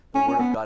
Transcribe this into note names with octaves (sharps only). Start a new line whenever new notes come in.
C#4
C#4
B3